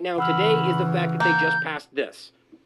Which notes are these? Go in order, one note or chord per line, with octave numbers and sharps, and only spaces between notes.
C#3 E3 F#5 B5 E6 F6
A#3 G6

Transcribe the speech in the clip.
now today is the fact that they just passed this.